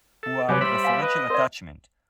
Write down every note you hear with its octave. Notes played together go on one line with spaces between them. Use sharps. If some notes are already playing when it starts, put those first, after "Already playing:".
A4
C3 F#3 G3 B4 C#5 G#5 D6
G3 C5 E5 B5
F5 G#5
B4 D#5
A#4 C5 D5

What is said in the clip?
הוא ה-preferential attachment,